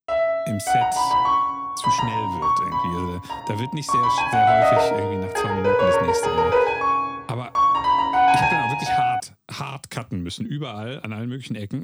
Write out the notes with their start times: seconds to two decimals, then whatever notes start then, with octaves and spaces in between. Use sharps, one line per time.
0.08 E5
0.67 F#5
0.81 A#5
0.96 B5
1.11 B5
1.25 C#6
1.84 B5
1.98 A#5
2.42 C#6
2.72 B5
3.30 A#5
3.89 C#6
4.03 B5
4.18 G#5
4.33 F#5
4.47 E5
4.62 D#5
4.76 A#4
5.35 G#4
5.50 A#4
5.64 B4
5.79 C#5
5.94 A#4
6.08 A#4
6.23 G#4
6.38 A#4
6.52 B4
6.67 G#5
6.81 C#6
7.55 C#6
7.75 A#5
7.84 B5
7.98 A#5
8.13 F#5
8.28 G#5
8.36 A#5
8.42 G#5
8.86 F#5